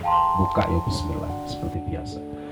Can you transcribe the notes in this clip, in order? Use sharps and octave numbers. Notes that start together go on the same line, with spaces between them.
F5 G5 A5 A#5 C6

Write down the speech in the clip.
buka ya Bismillah seperti biasa.